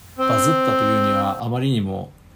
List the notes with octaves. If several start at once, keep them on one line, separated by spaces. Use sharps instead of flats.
C4